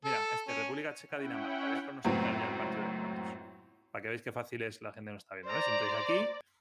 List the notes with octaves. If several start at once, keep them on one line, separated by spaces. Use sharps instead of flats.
A4
C#4
C#4 E4 F#5 G5
C#2 F#2 A2 B3 C4
C5 D5 A#5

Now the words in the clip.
Mira, este, República Checa-Dinamarca. Voy a pronosticar ya el partido de cuartos. Para que veáis qué fácil es, la gente no está viendo. ¿Ves? Entréis aquí